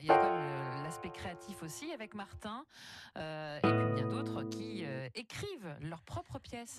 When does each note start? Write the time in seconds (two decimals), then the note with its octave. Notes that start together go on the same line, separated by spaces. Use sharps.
0.09 F4 A4 C#5 D#5 F#5 G5
3.64 A2 B3 D#5